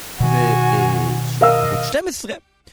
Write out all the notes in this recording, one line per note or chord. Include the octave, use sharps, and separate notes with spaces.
B2 D#3 F#4 G#5
A#4 D#5 F5 E6